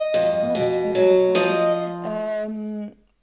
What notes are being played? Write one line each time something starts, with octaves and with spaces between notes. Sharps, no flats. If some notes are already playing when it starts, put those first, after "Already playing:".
Already playing: D#5
F2
B2
F#3
F3 D#5